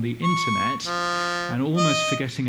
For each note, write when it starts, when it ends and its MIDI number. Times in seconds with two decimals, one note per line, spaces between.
0.24 0.73 85
0.84 1.52 53
1.77 2.16 75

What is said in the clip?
the internet and almost forgetting